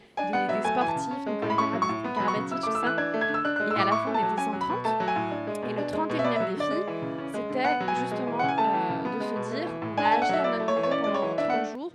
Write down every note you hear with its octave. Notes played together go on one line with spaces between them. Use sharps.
D4 G#5
B3 F#5
F#3 E5
A3 G#5
E3 G#5
A5
C#3
C#4
G#3
A2
B5
C#4 C#6
F#3
C#6
A2
B3
F#3 B5
C#6
C#3
E4 E6
D6
A3
E6
E3 F#6
D4 G#6
A3
G#6
D3
E6
D4 F#6
F#6
G#3
E6
A2 D6
E4 C#6
A3
A5
F#3
C#4 G#5
F#3
B5
B2
A3 A5
F#3
G#5
A2
D4
G#3
B2
D4
G#3
B2
E5
B3 D5
E5
F#3
D3 D5
G#3
E3
C#3
C#4
G#3
D3
B3 F#5
F#3
G#5
B2
G#3
E3
C#3 F#5
G#5
A3 A5
E3
C#3
B3
G#3
B2
A3
E3
A2
D4 G#5
A5
A3 G#5
F#5
F#3 E5
E4 D5
A3
C#5
E3
C#5
C#4 D5
G#3 D5
C#5
E3
D4 E5
A3 F#5